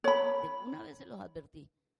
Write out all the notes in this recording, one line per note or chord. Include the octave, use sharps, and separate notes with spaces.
C#5 B5